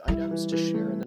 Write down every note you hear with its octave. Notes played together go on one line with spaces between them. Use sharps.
G3 E4
E3
E3
A3